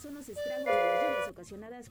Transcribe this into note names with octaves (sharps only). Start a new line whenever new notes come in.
D5
G#4 B4 C5 D5 F5 C7